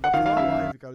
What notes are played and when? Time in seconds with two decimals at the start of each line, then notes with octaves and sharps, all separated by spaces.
0.04 F#5
0.14 D#3 F5
0.26 F5
0.37 F#2 E5